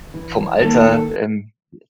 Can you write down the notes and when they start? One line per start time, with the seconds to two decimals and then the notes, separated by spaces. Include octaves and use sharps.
0.14 E3
0.60 D#3 A#3 A4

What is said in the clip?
vom Alter ähm,